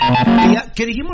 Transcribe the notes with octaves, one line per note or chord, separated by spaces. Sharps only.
B2 A#5
A5
F#3 A#3
A5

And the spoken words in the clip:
Y ya, ¿Qué dijimos?